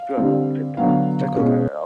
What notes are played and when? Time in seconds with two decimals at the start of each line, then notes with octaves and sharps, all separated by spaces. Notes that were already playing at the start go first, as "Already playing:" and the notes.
Already playing: F5
0.17 D3 G3 C4
0.77 D3 F#3 B3 F5
1.37 B2 G#3 C#4